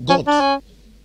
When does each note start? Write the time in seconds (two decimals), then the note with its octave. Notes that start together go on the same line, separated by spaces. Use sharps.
0.09 C#4
0.27 D4
0.40 C#4